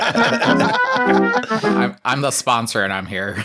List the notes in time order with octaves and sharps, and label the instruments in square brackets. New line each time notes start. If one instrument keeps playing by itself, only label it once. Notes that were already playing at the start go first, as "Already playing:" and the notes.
[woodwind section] A#3 A#4
A#3 A#4
[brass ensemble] F3 G#3 C#4 F4 [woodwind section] B3 B4
[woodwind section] B4
C5
B3 B4
[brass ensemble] G3 C4 E4 G4
[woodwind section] A#4
B3 B4
A3 A4
[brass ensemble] G3 B3 E4 G4 [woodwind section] G#3 G#4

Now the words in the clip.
I'm I'm the sponsor and I'm here.